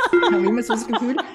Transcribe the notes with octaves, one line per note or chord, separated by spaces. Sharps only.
F4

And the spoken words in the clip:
ich habe immer so das Gefühl,